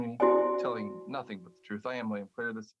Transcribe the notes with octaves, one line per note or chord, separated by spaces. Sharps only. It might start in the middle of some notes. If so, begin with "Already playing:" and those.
E4 F#4 C5 D5 G#5